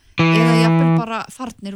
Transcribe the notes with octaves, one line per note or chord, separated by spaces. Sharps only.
E3